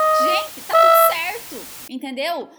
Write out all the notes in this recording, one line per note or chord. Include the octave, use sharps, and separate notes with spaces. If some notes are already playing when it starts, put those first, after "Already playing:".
Already playing: D#5
E5